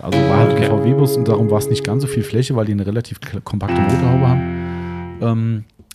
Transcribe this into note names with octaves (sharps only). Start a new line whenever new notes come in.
C#3 E4 G#4
F2 C3 E7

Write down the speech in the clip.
Also war halt Okay. ein VW-Bus und darum war es nicht ganz so viel Fläche, weil die eine relativ kompakte Motorhaube haben. Ähm,